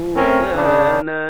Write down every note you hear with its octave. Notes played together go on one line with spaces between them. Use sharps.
A3 C4 C#4 A#4
C#3 D4